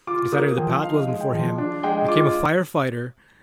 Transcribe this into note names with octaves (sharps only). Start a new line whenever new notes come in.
F4 D6
A#3 D#6
F3 G5
D#4 F5
G#3
G5
F3
D4
G#3 G5
F4 D6